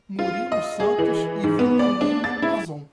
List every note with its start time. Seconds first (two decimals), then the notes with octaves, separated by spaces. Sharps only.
0.19 F4
0.52 D#5
0.80 G#4
0.99 E3
1.43 G#2
1.59 B3
1.79 D5
2.01 D4
2.24 A6
2.42 E4